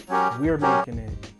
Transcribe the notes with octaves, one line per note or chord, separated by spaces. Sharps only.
F#3 C#4 G4 A#4
F#3 C#4 G4 A#4